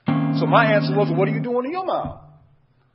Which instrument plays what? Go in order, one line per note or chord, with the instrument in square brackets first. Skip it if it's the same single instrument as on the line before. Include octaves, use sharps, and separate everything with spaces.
[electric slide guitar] D#3 A#3 C4 C#4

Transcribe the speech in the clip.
So my answer was, what are you doing to your mom?